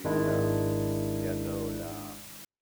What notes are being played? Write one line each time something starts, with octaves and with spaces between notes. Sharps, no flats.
G#1 D#3 G#3 D4 E4